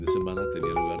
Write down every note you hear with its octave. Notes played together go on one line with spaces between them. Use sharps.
F#4
B4
G#4
G#5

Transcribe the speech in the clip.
de semana tenía lugar